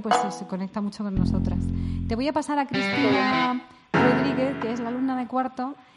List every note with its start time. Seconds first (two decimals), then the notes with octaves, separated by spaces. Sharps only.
0.11 E3 B3 F#5
1.17 F1
2.74 G3
2.93 B2
3.12 G#3
3.33 E3
3.94 F#2 C#3 E3 A3 F#4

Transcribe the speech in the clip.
pues se, conecta mucho con nosotras. Te voy a pasar a Cristina Rodríguez, que es la alumna de cuarto,